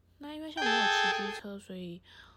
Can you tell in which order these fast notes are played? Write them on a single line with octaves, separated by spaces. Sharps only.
G5 G#4 A4